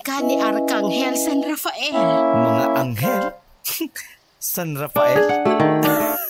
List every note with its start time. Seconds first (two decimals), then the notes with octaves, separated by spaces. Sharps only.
0.18 C#4 E4 B4 D#5 E5 G#5
1.93 A#3 C#4 E4 E5
3.03 G3 C5 F5
4.96 D4
5.16 G#4
5.29 F#5
5.45 A3
5.60 D#3
5.84 D4
6.00 A3